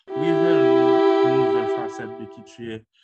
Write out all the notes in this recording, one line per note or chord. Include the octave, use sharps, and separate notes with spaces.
E4 G4